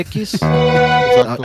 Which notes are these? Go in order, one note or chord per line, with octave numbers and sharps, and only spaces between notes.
D#2 B4 F#5